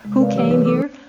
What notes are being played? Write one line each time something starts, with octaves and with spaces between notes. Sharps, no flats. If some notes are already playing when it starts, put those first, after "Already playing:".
C3 G#3
A#4 B4 C#5 D5 F5
E3 F#3 G4 B4 C#5 E6
D#4 A#4 B4
F#3 A3 A4 D6 E6